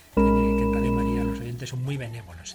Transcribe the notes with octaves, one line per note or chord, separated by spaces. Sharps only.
B1 G#3 C#4 A#4 B5 E7